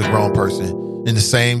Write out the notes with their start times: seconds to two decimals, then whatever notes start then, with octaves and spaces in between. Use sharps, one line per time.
0.02 A#2 E3 G3